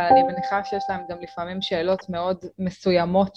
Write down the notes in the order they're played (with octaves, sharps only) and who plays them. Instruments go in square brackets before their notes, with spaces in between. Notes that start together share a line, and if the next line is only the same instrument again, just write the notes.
[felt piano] C5 G5